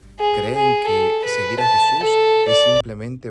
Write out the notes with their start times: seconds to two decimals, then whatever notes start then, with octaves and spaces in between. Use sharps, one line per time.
0.19 G#4
0.55 G#4
0.87 A4
1.25 B4
1.60 A5
2.03 A4
2.48 D5